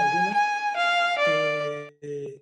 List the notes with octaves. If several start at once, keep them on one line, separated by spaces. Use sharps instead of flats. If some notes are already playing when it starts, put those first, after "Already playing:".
Already playing: G#5
G#5
F5
D5